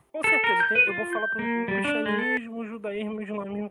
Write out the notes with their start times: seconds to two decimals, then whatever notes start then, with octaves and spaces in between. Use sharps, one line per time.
0.24 A4
0.44 A#4
0.60 G6
0.75 B4
0.87 F4
1.13 G6
1.39 A#3
1.68 G3
1.85 D4
2.06 G#3
2.19 A4